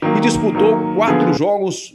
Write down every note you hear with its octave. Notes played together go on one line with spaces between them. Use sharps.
D#3 F#3 A#3
D#3 F#3 A#3
D3 F3 B3 F4 G#4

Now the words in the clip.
e disputou quatro jogos